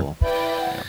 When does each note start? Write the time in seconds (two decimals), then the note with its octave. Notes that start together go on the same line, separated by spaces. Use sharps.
0.22 E4 B4 D5 E5 G5
0.41 E5
0.60 F#5